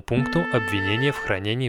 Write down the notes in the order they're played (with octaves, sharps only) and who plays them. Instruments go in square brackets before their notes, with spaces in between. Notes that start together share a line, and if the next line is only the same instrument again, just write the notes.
[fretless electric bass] B3 [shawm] A4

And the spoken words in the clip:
пункту обвинения в хранении